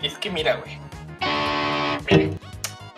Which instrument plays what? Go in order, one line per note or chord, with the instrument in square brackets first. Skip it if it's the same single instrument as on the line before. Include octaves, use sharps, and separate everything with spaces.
[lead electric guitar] D4 F#4
[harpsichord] G2 D#3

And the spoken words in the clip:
Es que mira, güey. Mira.